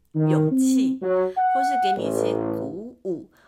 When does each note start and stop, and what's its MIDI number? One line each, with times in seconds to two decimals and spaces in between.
0.15 0.48 51
0.51 0.92 60
1.02 1.25 54
1.37 1.92 78
1.97 2.76 33